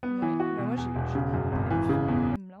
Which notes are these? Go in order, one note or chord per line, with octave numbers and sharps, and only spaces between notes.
B3
E3
F#4
B2
E2
E1
C#3
F#2
G#1
E3
C#3
E2